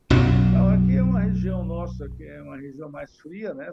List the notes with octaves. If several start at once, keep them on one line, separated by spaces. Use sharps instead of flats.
B1 F#2 F#3